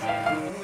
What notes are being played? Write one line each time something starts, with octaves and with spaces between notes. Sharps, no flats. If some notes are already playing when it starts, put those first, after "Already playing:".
Already playing: A2 G5 A5
F5
F5
D#3